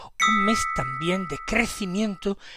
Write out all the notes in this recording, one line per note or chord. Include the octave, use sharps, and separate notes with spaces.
D#6 E6 B6 C#7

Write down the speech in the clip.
un mes también de crecimiento